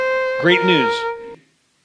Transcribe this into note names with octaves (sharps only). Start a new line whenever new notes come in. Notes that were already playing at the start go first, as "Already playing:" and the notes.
Already playing: C5
A#4